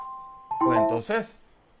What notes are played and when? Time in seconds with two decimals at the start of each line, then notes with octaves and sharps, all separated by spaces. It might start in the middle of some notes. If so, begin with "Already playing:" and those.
Already playing: G5 C6
0.51 A5
0.61 E4 C5 G5 C6
0.75 E5 A5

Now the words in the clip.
pues entonces,